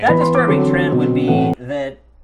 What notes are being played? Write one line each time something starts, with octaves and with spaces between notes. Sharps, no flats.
E3 B3 B5
C6
D6
D3 F#3 C4
B2 F#3 C4
A2 E3 A3 C4 F#5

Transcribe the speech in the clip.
That disturbing trend would be that